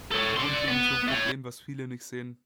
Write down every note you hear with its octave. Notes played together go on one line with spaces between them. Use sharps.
A4 C#5
D5 C6
B3
A3 C#5